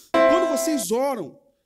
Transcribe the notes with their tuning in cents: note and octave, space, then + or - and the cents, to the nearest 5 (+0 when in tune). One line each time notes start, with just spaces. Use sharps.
C4 +10 E4 +5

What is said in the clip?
quando vocês oram,